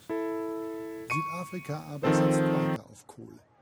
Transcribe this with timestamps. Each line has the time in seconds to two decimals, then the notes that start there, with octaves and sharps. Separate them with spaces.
0.09 E4 A4
1.10 C#6 C#7 D#7
2.03 D#3 F3 C4 A4 C5